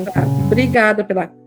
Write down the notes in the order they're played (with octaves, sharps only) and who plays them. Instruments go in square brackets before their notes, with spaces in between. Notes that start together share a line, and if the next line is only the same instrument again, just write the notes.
[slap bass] A#2 [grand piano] C#3
[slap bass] F#2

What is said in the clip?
Exato, obrigada pela